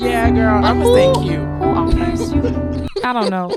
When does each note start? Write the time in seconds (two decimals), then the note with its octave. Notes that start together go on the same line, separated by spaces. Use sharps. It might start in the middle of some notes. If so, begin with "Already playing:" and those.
Already playing: B1 B2 E4 F#4 G4
0.24 E1 E2 B2 G4
0.47 G4
0.71 G4
0.93 G1 G2 D3 F#4
1.28 D4
1.62 F#1 E2 C3 E4
1.97 E4
2.32 E1 E2 C3 D4
2.55 D4